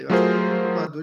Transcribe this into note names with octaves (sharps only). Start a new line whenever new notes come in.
F#3 A3 F4 G#4 A#4 C5